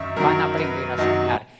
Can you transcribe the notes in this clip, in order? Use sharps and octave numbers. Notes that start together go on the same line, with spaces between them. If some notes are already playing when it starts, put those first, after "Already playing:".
Already playing: F#2 D#3 D#5 E5 C#6
F#2 D#3 F#3 A#4
B4
F#2 D#3 F#3 D#5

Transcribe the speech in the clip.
van a aprender a soñar.